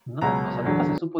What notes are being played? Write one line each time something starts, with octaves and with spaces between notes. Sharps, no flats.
C#2 B2 F#3 A#5
E2 D3 F#3